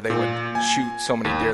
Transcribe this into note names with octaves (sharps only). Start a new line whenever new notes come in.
A#2
G#5
D#2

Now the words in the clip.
they would shoot so many deer,